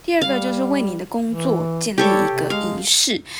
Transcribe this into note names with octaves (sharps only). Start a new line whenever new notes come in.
G3 F5
E3
G3 G4 A4 C#5
C3
G#3 F5